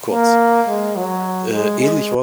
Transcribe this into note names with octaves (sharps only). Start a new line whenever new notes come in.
A#3
G#3
F#3
G#3
G#3